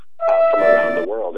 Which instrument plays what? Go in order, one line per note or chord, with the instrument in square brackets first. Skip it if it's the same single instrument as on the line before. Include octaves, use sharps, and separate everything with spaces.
[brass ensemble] E5
[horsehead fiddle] D5